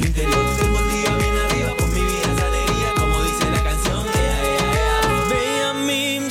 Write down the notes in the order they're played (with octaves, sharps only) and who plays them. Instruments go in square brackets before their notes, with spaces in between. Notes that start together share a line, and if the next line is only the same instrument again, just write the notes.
[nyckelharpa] G#4
G#4
G#4
A4
G#4
A4
G#4
A4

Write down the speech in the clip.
tu interior. Tengo el día bien arriba, con mi vida es alegría, como dice la canción. Ea, ea, ea. בימים